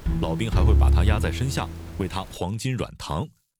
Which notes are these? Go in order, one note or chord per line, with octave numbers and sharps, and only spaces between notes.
E3
C#2 G#2
E2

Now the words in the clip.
老兵还会把他压在身下，喂他黄金软糖，